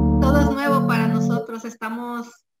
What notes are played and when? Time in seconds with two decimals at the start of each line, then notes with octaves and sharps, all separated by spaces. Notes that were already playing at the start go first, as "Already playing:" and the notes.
Already playing: D2 D3 F#3 A#3 D#4
0.64 D3 F#3 A#3